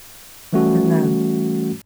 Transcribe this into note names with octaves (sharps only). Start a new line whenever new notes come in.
E3 G3 A3 C#4 F#4